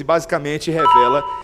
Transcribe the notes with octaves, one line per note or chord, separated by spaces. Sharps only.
E6
B5
A#5